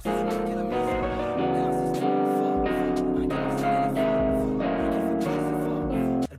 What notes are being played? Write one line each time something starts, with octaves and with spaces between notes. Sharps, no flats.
G#2 F3 A#3 G#4
A4
A#2 F#3 B3 D#4 B4
C5
C#5
D5
E2 C#3 F#3 B3
F2 D3 G3 B3
F2 D3 F#3 D#5
C#3 F3 G#3 C4 D#4 D#5
F5
C3 D#3 G#3 E5
A2 F#3 A#3 C#4 E4 D#5
D#3 F#3 A#3 D4 C#5
C3 F3 A3 C4